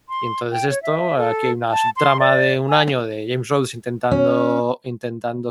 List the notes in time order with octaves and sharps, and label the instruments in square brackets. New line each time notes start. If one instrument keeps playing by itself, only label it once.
[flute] C6
G5
C#5
E5
A4
A5
C6
D5
G#5
[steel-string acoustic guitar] C#4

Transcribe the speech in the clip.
Y entonces esto, aquí hay una subtrama de un año de James Rhodes intentando, intentando